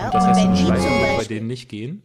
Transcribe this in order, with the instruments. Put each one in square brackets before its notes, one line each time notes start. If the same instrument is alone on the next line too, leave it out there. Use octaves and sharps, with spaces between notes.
[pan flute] F#3 [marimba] F#5 D6
[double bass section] F2 B2 F3
[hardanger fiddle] G#4 C#5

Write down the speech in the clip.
Mhm. Und das heißt, so wenn eine die Schleife zum würde bei Beispiel, denen nicht gehen.